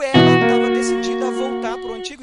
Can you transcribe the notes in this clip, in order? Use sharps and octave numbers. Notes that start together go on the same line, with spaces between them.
B2 E3 B3 F#4
A#3